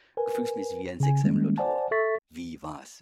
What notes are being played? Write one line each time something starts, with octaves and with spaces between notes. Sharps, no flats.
A#4 B4 G#5
C#3 G#5
D#3 G3 G#3 A#3 C#4
C5 D5 F#5 G#5 A5
A4 E5 C#6 A6 B6